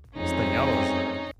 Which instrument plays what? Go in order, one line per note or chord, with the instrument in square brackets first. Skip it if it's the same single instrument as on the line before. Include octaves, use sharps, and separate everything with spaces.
[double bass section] F2 [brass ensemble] G#3 A3 C4 [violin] C#4 D#4